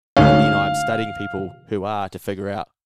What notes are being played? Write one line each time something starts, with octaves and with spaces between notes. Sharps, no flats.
D2 G#2 C#4 F5